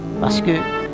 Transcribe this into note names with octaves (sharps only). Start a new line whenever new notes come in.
G#3
A4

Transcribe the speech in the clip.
Parce que